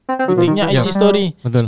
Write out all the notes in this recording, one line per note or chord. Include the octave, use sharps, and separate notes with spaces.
C4
C4
F#3
F3
D#3
E3
F3
F#3
G3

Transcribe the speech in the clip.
buktinya Uh, IG yep. story. Betul.